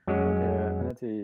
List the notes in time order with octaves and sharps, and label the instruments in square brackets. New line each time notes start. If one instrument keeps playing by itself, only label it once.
[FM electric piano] F2 [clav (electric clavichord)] F#3 G#3 C#4